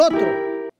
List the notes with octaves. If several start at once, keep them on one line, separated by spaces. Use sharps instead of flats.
E4 G4 A#4